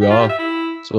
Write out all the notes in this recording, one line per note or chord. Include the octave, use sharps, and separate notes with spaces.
G4
F4
G4
E5
E4